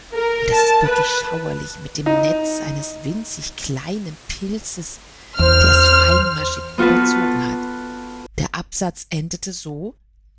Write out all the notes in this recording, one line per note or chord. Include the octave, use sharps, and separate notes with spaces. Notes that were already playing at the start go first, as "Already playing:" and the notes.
A#4
A5
B4
D#4
E2 C5 F6
B3 F4 F#4 A4 B4